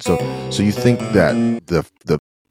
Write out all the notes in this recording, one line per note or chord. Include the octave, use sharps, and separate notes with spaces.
B3
C2
B2
A2
A#2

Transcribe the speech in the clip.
So, so you think that the the